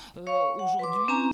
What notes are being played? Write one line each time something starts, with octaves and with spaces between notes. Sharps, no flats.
C#5 F5 C#6
F#5
B4 C6 D6
C4 C#4 G#5 A#5